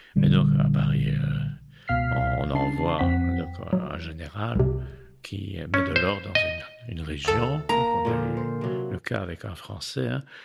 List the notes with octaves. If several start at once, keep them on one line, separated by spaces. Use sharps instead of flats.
A#1 D3 G3
C#2 B2 F5 F6 B6 C7
C#3 D4 A5 C7
F2 C4 F#5 G5 B6
F#3
C2 C3
C#4
C5
D#5
D2 A4
A#3 A#5
A#2 D3 F3
C5
C3 F#3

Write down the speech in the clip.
mais donc à Paris, euh, on, on, envoie donc, un général qui met de l'ordre dans une, une région, hein, qu'on a eu le cas avec un Français, hein,